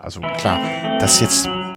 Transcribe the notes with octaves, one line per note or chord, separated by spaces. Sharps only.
E3 E4
A3 C4
E3
A3 C4
F#3
C#4
F#3